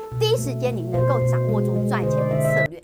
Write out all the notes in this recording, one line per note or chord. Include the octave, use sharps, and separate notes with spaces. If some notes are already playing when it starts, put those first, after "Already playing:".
Already playing: A4
B2
A3
A3
B2 C5
B2
G#3
G#3
D3 C5
D5
D3 E5
E5